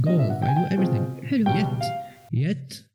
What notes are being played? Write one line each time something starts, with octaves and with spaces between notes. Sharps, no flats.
A#2 G3 B3 D4 F4 D#5
E5
F#5
G5
G#5
G5
B2 G#3 C4 F4
C#2 B2 G3 G5
F5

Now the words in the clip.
golf, I do everything. حلو Yet, yet,